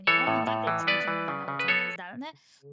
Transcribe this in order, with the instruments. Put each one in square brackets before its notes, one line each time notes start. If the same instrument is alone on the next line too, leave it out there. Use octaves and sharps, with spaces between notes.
[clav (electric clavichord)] E3 A4 C#5
A2
A2
E3
B3 B4 D5
E3
C#3
C#3
B4
B3 A4 C#5